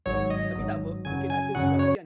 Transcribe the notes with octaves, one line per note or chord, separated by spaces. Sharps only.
G#1 G#2 F#3 C#5
D#5
G#1 G#2 F#3
F#2 C#3 F#3 G#5
G#5
F#2 C#3 F#3 F#5
C#5